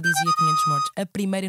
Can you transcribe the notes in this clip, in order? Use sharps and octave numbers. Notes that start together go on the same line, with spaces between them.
G6
G5
D#6
D#6